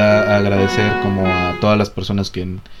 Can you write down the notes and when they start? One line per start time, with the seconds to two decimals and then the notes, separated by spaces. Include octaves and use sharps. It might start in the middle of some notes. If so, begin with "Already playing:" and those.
Already playing: G#3 A#4
0.10 F#3
0.33 G#3
0.56 B3 F#4
0.68 F#3
0.78 G#3
1.19 F#3
1.24 F3 G#4